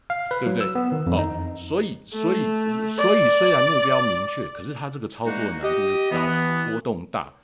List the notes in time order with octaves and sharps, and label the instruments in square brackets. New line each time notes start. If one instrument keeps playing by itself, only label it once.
[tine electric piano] F5
B4
F#3
E6
B3
D#3
F2
D#4
[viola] A3
D5
[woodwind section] E3 G3 G#3 A#3 D#4 F#4
G4 D#5
E3 B3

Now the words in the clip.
对不对？好。所以，所以，所以，虽然目标明确，可是它这个操作的难度就高，波动大。